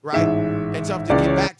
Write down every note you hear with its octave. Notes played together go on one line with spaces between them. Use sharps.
A1 G#2 G#3 E5
C#2 C#3 E3 G#3 D5
C#5